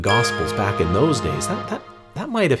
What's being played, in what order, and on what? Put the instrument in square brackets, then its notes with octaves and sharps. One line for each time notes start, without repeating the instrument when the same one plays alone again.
[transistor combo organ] G#2 F4 D#5 [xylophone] A#4 G#6 D7